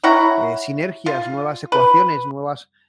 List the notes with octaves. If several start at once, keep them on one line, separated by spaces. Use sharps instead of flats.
E4 C#5 F#5 A#5
F4
B4